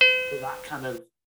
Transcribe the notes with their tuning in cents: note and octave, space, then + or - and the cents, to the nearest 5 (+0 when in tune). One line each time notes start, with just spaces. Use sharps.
C5 -45